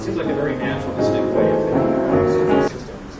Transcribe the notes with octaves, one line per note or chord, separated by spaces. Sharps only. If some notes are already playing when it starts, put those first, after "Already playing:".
Already playing: A2
D#3 G#3 C4
F#2 C#3 G#3 C4
A2 F#3 C4 D#4 G#4
E3 A3 D#4 G#4 C5
C#2 C#3 F#3 C4 E4
D#2 D#3 F#3 C#4
D#3 G#3 C#4